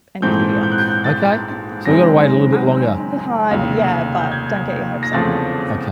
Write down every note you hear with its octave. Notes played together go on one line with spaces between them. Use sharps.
A#1 G#2 E3 A3 C4 G6
G6
F#6
G6
A6
F#1 F#2 D#3 G#3 C4 A#6
F1 D#2 C#3
G6
G#6
A#6
E2 C#3 F3 A3 C4 A6